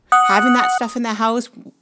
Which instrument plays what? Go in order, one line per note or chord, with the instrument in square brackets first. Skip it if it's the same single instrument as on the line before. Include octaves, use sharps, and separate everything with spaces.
[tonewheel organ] F#5 [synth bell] D#6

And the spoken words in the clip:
having that stuff in the house,